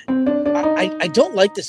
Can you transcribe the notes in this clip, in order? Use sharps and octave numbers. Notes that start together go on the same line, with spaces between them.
C4
D4
D4
D#4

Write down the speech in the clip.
I, I don't like this